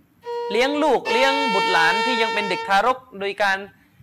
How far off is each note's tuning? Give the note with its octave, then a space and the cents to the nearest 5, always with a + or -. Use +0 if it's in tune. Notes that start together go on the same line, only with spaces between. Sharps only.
A#4 +30
A#4 -45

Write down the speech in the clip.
เลี้ยงลูกเลี้ยงบุตรหลานที่ยังเป็นเด็กทารก โดยการ